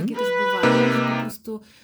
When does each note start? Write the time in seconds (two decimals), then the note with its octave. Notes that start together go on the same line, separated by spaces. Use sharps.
0.15 B4
0.63 C3 A#3 D#4